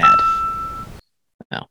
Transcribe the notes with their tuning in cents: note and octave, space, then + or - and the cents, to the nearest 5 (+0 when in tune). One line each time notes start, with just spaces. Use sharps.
E6 +15